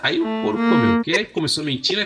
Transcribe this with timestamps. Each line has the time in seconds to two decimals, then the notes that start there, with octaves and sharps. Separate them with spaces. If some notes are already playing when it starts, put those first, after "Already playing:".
0.23 A3
0.56 A#3